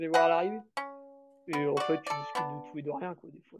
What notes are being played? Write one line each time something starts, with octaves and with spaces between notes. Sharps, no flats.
F#4 G#4 B4 F#5
C#4
B3
F#4 D5
A4 D5
B3 D4